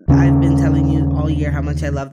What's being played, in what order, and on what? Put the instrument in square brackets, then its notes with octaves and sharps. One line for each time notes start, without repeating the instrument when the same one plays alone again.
[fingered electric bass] D#2 C#3 C#4